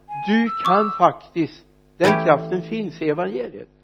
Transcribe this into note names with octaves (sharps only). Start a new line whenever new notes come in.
G#5
E6
C#6 D6
E3 A3 C#4 E4 G4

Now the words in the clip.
Du kan faktiskt den kraften finns i evangeliet.